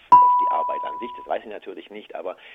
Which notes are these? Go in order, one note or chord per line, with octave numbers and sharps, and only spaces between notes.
B5